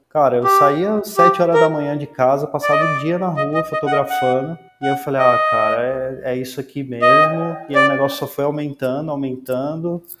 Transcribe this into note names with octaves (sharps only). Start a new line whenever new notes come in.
G4
G4
A#4
D5
D#5
D5
D#5
D#5
D#5
F#5
D#5
F#5
F#5
D#5
D#5
D5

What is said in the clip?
Cara, eu saía às 7 horas da manhã de casa, passava o dia na rua fotografando, e eu falei, ah, cara, é, é isso aqui mesmo. E aí o negócio só foi aumentando, aumentando.